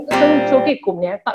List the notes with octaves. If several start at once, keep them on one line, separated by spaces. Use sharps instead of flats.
A#2 G3 C4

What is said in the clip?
ซึ่งธุรกิจกลุ่มนี้